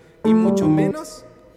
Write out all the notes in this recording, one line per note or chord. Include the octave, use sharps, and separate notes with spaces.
A3
G3
D#3
G3